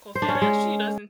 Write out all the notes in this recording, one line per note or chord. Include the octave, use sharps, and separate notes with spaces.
C5
D4
C#4
C#5
G#3